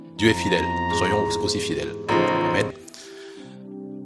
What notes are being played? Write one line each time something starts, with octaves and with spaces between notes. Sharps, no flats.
F2 A#5
G#2
A1 A2 C#3 F3 D#4 C5 A#5